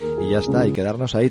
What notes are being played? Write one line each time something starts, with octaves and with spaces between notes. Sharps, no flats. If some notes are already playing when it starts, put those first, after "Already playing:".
Already playing: D#2 D#3 G#4 A#4
G#4
C#2 C#3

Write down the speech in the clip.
y ya está, y quedarnos ahí.